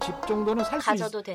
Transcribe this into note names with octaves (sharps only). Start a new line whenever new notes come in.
C#4
F4
E5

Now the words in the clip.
집 정도는 살 수.